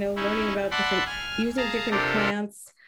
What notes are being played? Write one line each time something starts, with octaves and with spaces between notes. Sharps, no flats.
C#4 D#4 E4
D5 E5 F#5 A5 B5 C6
G#5 F6
G#4 F5 A5 A#5
C3 D4 F4 G4 A4 A#4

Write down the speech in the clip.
know, learning about different using different plants.